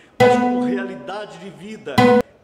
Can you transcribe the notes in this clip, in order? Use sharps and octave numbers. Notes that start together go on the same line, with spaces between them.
B3
B3